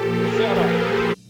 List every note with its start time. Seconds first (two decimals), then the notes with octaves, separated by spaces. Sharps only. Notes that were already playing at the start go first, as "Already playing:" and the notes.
Already playing: A#2 F3 G4 A4
0.12 G#4 A#4
0.39 A4 B4
0.68 A#4 C5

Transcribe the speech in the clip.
no Ceará,